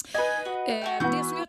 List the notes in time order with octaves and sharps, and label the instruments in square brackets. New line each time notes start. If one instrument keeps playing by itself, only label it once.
[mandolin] D#4 G#5 [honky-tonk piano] B4 D#5
[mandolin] F#4
F#4 A4 G5
[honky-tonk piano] E3 B3 [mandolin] F#4 D#6 G6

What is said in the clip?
Eh, det som jag